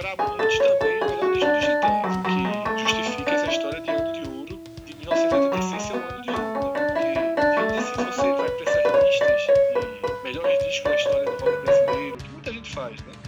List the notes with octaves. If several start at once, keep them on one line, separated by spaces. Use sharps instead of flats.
G#4
A4
C#5
A4
G#4
F#4
D4
D4
G#3
F#3
F#3
G#3
A3
A3
B3
D4
E4
E4
E4
C#4
F#3
G#3
B3
B3
A3
C#4
D4
E4
E4
D4
A3
B3
B3
C#4
B4
D5
B4
C#5
D5
C#5
B4
B4
C#5
D5
C#5
B4
B4
C#5
B4